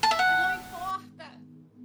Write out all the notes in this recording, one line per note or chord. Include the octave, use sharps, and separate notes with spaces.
A5
E5
F#5